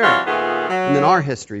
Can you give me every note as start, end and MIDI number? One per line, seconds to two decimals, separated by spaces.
0.03 0.20 48
0.03 0.20 52
0.03 0.20 54
0.03 0.20 65
0.03 0.20 73
0.03 0.20 74
0.27 0.67 46
0.27 0.67 51
0.27 0.67 57
0.27 0.67 59
0.27 0.67 65
0.27 0.67 68
0.69 1.16 54